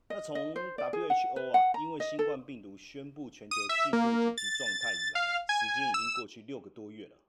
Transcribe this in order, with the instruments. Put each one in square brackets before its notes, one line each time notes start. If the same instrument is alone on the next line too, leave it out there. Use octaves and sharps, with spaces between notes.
[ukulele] D#5
D#5
C5
D5
G#4
F#5
B4
F#5
A#5
D#5
A4
[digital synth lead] D#6
E5
A#3
A6
F5
G#5
E6